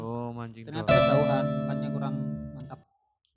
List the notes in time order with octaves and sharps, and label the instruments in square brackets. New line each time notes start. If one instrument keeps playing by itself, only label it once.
[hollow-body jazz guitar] D2 C3 [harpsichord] D5 E5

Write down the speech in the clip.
Oh mancing ternyata doang. kejauhan umpannya kurang mantap.